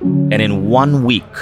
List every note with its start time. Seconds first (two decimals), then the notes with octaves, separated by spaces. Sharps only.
0.01 D3 F#3 C#4 F#4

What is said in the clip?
And in one week,